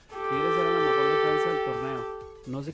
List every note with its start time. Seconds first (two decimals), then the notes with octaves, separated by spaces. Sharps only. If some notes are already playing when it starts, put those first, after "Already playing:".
0.14 G4 A4